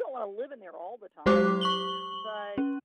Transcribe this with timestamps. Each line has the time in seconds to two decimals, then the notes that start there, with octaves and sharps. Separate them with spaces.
1.26 F#3 G#3 G4 C5 D6 F#6
1.61 C#6 F#7 G7
2.58 C#4